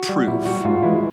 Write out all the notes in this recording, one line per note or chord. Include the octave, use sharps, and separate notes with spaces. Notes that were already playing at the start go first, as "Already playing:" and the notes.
Already playing: F#4
G3
A#2 E4
G3 F#4
G#2 F4
E3 G#3 E4